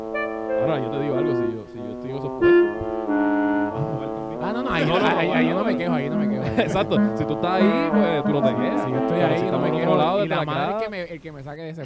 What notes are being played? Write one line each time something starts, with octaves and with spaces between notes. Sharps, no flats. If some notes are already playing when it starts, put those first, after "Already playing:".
Already playing: A2
D5
C5
B2 F4
B2
C3
G#2 F4
A2
G#2 D4
A2
B2
A2 C4
B3
A2 B3
B3
B2
G#3
A2
A2 G#3
E3 G#3
D3 G#3
G#2 G#3
A3
B3
D4
A2 C4
B2